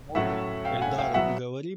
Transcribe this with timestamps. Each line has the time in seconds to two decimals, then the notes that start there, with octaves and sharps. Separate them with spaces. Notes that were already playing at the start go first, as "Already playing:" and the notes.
0.15 A2 F#3 A3 C#4 E5 F#5
0.65 F5 G5
0.81 F#5 G#5
0.98 F5 G5
1.14 B2 F#3 B3 E5 F#5